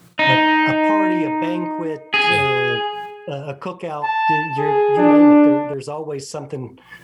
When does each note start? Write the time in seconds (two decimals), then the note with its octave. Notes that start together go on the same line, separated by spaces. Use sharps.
0.19 D#4
2.14 G#4
4.03 A5
4.58 G#4
4.97 D4